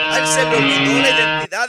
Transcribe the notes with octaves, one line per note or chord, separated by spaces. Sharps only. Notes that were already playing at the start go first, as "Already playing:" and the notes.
Already playing: D#3
C#3
D#3
C#3
D#3